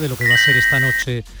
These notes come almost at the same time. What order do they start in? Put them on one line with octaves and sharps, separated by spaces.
B6 A#6 F#7 G6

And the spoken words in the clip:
de lo que va a ser esta noche